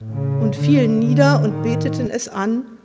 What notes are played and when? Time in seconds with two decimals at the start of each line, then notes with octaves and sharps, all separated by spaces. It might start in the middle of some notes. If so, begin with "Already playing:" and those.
Already playing: A2
0.12 C#3
0.57 A#2 D3
1.03 D3
1.48 A2 D#3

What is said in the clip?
und fielen nieder und beteten es an